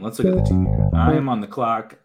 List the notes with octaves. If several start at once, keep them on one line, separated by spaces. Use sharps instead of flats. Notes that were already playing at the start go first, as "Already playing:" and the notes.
F#3
G#1
F#2
G#1
G1
E2
D#3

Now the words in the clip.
Let's look at the team here. I am on the clock.